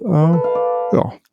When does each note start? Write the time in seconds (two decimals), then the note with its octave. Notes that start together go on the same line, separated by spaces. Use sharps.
0.22 B4
0.33 A4
0.44 F5
0.55 D5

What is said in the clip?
Äh, ja.